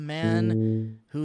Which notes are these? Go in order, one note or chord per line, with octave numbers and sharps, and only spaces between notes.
A2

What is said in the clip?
man who